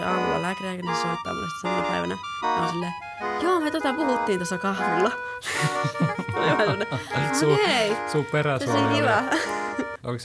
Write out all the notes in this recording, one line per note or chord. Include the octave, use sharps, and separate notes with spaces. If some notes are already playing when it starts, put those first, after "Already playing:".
Already playing: B5 D#6
G#3 B3 D4
B5
A#3 F4 G#4 A#5 D6
D6 F6
D4 F4 G#4 A#5 D6
A#5 D6
B5 D#6
D6 F6
A#3 D#4 F#4 B5 D#6
A#5 D6
G#5 B5
F5 G#5
G#5
G#3 B3 F4 G#4 D#5 F#5
D5 F5
B4 D#5
G#4 B4
A#3 D#4 G#4
G#3 B3 F4 G#4
D4 F#4 A#4
A#4 D5
A#4 D5
G#4
A#4
G#3 D#4 F#4
D4 G#4 A#4
D4 F4 G#4
D#5
A#3 D#4 F#4 A#4 D5
G#3 D4 F4 G#4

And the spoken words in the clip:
oli aamulla lääkäri, niin se soittaa mulle sitten samana päivänä ja on silleen, joo, me tota puhuttiin tuossa kahvilla. oli vähän semmoinen, Sun, hei, sun peräsuoli oli, oliko